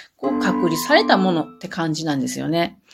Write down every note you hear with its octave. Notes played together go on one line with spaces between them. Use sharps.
B3 D4 A4 C6
B5
C6
B3 D4 A4 D6
E6